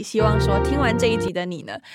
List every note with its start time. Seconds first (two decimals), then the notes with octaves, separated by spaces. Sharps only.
0.18 D2 C3 F3 A#4
0.34 G4
0.50 A#4
0.81 G2 F3
1.13 A#4